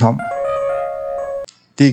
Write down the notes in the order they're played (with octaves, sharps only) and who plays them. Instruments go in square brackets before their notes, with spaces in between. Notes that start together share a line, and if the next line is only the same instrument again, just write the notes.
[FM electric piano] F5
C#5
D#5
C#5
F5
C#5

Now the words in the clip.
ham, de